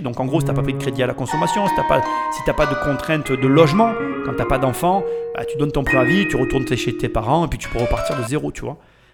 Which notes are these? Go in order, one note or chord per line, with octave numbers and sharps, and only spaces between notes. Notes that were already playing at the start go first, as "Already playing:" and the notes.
C#3
F#4 F#5 A5 A#5
D#4 F4
D#4 C6
B5
E4 D5 F#5 D#6
G#4
C#3
F4
D6
A#4
C#4
G#4
A#4
F4
F#4
A5
A#4
D#4 F4 A#6 D#7
C#4
D5
E5
C5